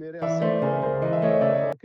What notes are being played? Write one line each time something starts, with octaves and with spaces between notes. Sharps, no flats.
E3 D5 E5
A3 C5 D5
C#3 G#4 A#4
C#2 A#4 C5
E3 D#5
E5
A3 C#5 D#5
C#3 D5 E5